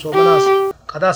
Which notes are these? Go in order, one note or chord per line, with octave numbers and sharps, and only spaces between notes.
G4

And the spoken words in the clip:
soomanaas qadaa